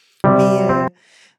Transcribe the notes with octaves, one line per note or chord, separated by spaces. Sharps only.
C3 G3
C4